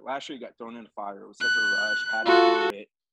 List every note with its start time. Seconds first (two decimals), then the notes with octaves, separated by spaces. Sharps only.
1.41 F#6
2.26 F4 F#4 A4